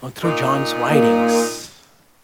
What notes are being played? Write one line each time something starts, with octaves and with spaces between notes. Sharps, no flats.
A#2 D#4
A#3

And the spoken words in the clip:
Well, through John's writings,